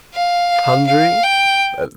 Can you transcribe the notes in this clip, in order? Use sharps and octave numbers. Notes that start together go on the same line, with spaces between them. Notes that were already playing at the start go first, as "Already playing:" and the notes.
F5
F5
G5